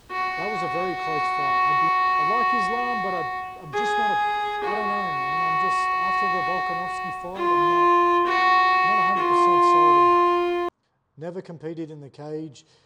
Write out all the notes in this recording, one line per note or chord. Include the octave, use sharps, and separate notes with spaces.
F#4
G#4
F#4
F4
F#4
F4